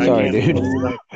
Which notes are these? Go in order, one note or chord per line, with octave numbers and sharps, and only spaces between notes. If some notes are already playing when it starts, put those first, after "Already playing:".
Already playing: C#2 C#3 F#3
G1 F2 C3